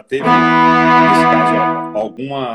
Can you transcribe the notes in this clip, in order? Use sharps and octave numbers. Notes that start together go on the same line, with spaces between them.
E3 B3